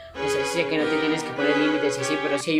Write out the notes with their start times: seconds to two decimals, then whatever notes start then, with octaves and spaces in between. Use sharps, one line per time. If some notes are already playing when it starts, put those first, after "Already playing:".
0.16 C#4 G#4 B4
0.77 B3 D#4 G4 A#4
1.38 C#4 G#4 B4
1.99 C#4 G4 C#5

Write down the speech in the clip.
O sea, sé que no te tienes que poner límites y así, pero sí hay